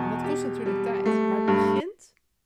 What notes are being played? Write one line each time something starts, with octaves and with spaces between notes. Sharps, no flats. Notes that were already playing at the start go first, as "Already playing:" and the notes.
Already playing: E2 B2
G4
G3
A3
G2